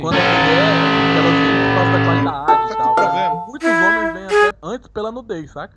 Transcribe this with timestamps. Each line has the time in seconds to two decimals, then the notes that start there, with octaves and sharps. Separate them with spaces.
0.11 C#4 A4
2.48 A4
2.97 F5
3.62 E4
4.30 G#4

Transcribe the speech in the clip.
quando é mulher, é porque Mas- elas vêm por causa da que- qualidade e tal. Mas muitos homens vêm até antes pela nudez, saca?